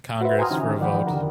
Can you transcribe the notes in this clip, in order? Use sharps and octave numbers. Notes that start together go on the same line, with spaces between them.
F#4 B4 C5 E5
G5 G#5 A#5 C6 D#6 F6
D3 E3 C#4 D#4 G4
D#3
F3 D5 F#5 G5 B5
E2 D3 D#3 G4 A#4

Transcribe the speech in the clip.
Congress for a vote.